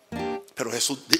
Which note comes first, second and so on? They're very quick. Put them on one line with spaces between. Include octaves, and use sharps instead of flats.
A#3 D4 G4